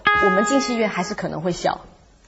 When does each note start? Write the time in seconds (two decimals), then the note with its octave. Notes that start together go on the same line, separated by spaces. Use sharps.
0.07 G#4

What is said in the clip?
我们进戏院还是可能会笑。